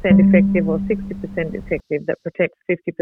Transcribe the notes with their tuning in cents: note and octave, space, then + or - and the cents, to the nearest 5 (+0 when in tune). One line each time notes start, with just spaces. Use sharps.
G3 +5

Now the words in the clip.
effective or 60% effective that protects 50%